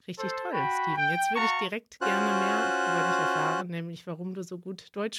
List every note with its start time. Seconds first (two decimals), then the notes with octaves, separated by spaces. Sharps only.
0.18 A4 C5
0.53 F#4 G5 B5
0.97 G5
1.36 F#4 F5 F#5 A5 A#5 C#6
2.01 C#4 F4 F#4 C5 F#6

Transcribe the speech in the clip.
Richtig toll, Steven. Jetzt würde ich direkt gerne mehr über dich erfahren, nämlich warum du so gut Deutsch